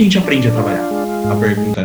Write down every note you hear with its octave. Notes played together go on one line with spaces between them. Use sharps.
D4
F4
G#3
G#2
G#3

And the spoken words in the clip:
a gente aprende a trabalhar? A pergunta,